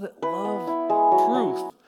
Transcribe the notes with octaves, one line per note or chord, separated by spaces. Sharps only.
E4 B4
B3
E4
G#3
F#3
F#3